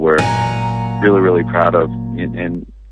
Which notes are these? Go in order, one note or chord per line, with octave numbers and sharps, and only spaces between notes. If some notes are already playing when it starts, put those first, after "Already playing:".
A#2 F#3 F#5 G#5 A#5